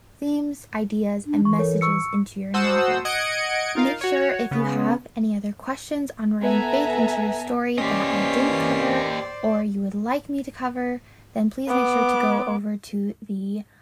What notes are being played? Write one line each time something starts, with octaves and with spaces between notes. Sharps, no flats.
D4
E3 C#6
A4 A#4 C#5
C#6 E6 C#7
F#4 C5 F#5 A5 D#6 E6
D#5 F#5 G#6 C#7 D7
D#4 F4 A#4 F5
F#4 C#5
C#3 B3
B3 A4 E5 G#5 A#5
E3 A#3 C#4 G4 B4 C5 D5 D#5
B3 D6